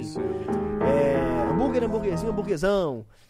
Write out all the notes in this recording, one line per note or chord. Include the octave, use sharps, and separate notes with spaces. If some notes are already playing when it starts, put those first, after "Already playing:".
Already playing: D#3
D#2 F#3
D#2 G#3
E2 A3
E3 G#4
G#4
E2 A4
C5
E2
E5
E2 D#5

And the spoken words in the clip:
isso aí eu vi também. É, hambúrguer, hambúrguerzinho, hambúrguerzão.